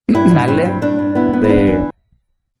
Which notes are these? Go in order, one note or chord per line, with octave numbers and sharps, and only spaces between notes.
G2 E4
G2
G2 C4
G2
G2 D4
G2
B3 E4
B3
E4
E3 D4
E3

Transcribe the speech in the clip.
sale de,